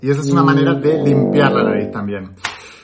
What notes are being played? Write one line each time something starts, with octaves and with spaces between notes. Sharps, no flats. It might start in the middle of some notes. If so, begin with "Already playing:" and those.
C#3
G1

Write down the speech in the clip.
Y esa es una manera de limpiar la nariz también.